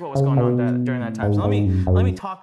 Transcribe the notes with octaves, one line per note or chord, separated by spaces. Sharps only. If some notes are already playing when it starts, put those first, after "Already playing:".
C#3
B2
A2
G#2
G#2
F#2
F#2